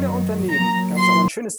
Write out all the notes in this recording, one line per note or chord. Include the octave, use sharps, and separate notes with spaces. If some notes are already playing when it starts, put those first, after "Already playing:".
Already playing: F#2 D#3 F#3
A#2 F#3 A#5
C6